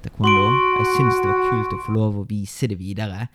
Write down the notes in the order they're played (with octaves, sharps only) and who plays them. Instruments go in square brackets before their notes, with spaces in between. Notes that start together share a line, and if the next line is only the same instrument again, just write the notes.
[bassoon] F#4 [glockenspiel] C6 C#6 D7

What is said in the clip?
taekwondo. Jeg syntes det var kult å få lov å vise det videre.